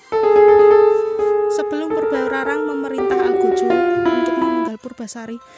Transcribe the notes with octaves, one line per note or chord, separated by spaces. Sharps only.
A4
G#4
G#4
A4
G#4
A4
G#4
A4
A#4
B4
A#4
A4
G4
F#4
F#4
F#4
F#4
F4
E4
E4